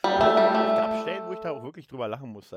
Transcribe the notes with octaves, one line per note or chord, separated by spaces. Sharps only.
G3
A3
G3
A3